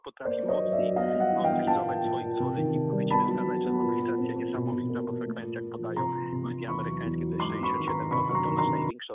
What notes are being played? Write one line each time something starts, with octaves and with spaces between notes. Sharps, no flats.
A#3 C5 D5
F#3
C#5 D#5
F#3
D5 E5
F#3
B3 D#5 F5
G3
E5 F#5
E3
F5 G5
B3
A#2 G5 A5
A#2
A#2
A#2
C3
D#3
C3
G3
B3 A5 B5
F#3
F#3
B3
A#2
A#2
C4
A#2
B2
B2
A#3
A#3
A3
A#2
A#2
F3
C3 A#5 C6
F3
C3
C3
E2 B5 C#6
F#3
E2
F#3
G#2 C6 D6
C4
B5 C#6
D#3
A#5 C6
D#3
C3 B5 C#6
F#3 C#6
A#5 C6
D#3
A#5 C6
C3